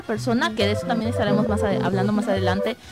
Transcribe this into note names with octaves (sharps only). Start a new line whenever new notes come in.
B2
A3
G2 C5 E5
F3 B3
G2 B4 D5
E5
D3 G3 B3 B4 D5
F2 A4 C5
C3 G3 B3
B2 G4 B4
B3
D5 F5
G2 B4 D5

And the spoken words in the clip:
persona, que de eso también estaremos más hablando más adelante,